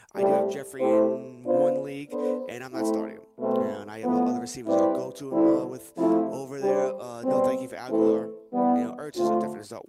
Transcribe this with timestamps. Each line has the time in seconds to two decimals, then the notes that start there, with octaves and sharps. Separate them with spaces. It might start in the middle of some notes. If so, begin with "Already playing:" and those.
0.15 A2 G3 C4 G4
0.80 A3 C4 E4 G4 C5
1.44 B3 D4 F4 C5
2.09 B3 D4 A4 C5
2.73 A3 C4 E4
3.37 B2 A3 C4
4.02 A2 F3 B3
4.66 G3 C4 E4 B4 D5
5.31 D3 G3 C4 E4
5.95 C3 F3 A3 C4 E4
6.58 G3 D4 G4 C5
7.24 B2 G3 C4
7.88 E3 A3 C4 E4 A4
8.52 E3 G3 B3
9.16 D3 A3 C4 F4